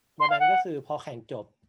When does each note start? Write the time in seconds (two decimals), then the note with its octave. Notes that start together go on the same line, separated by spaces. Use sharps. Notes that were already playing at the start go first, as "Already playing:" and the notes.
0.20 C6
0.29 F5
0.39 F#5